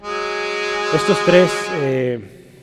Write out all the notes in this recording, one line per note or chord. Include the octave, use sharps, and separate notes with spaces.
F#3 G#3 G#5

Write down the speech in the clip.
estos tres... Eh,